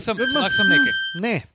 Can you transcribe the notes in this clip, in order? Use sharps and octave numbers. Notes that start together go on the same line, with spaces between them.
G6